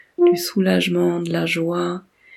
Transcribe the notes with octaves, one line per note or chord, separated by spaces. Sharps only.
F4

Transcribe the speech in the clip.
du soulagement, de la joie.